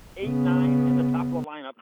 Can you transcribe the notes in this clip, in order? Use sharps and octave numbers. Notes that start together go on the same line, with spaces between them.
C#3 B3